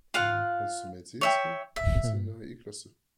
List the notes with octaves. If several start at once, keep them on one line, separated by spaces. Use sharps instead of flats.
F4 F5 F#5
C#5 E5 G5
E5